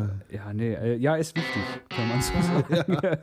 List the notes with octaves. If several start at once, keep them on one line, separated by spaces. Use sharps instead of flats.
C3 B3
F#3 C#4
F3